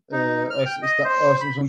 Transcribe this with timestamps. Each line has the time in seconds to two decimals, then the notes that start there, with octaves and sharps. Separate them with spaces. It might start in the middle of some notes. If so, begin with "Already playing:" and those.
0.12 D#4
0.50 F6
0.66 G5
0.82 D#5
1.04 C5
1.41 B5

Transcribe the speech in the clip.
Øh, og, og som, som